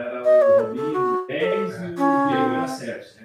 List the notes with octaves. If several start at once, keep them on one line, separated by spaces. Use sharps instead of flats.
D#5
C#5
A4
A4
F#4
A#4
A4
C#4
C4
C4